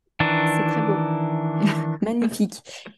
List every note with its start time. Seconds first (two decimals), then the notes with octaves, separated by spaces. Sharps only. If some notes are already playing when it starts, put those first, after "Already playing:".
0.20 D#3 E3 D4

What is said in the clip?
C'est très beau. Magnifique.